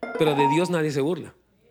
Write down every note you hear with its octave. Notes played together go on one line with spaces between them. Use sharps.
F5
B4
G#5
A#5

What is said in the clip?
pero de Dios nadie se burla.